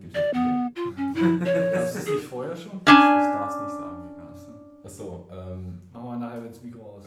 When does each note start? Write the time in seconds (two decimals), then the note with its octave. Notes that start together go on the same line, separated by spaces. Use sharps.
0.15 D5
0.34 B3
0.76 F4
0.97 C#4
1.15 E4
1.46 C#5
2.06 G#4
2.87 C#4 D4 G#5